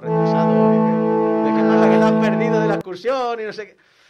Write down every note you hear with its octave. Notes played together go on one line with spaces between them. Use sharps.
E3 A3